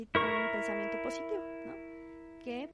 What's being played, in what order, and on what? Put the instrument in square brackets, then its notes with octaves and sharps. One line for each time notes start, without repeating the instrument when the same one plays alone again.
[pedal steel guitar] E4 A#4 C#6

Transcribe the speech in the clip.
un pensamiento positivo, ¿no? Que